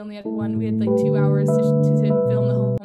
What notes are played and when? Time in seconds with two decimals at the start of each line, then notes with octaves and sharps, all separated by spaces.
0.25 A3 E4 A4
0.41 A2
0.56 A2
0.71 A3
0.87 G3 G4 B4
1.03 D3
1.18 D3
1.33 G3
1.48 A3 B4 E5
1.64 D3
1.80 D3
1.95 A3
2.10 G3 B4 E5
2.25 B2
2.41 B2
2.56 G3